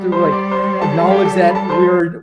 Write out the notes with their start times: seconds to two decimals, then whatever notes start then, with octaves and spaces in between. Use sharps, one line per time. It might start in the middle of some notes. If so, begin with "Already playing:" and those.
Already playing: G3
0.12 C5 C6
0.32 D5 D6
0.51 C5 C6
0.81 A4 A5
1.06 F5
1.10 G4 G5
1.25 A4 A5
1.50 B5
1.55 A4 A5
1.69 C5 C6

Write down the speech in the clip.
to like acknowledge that we're